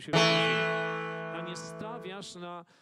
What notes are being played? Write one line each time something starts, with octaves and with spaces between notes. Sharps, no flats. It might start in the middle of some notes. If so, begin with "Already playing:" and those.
E3 A3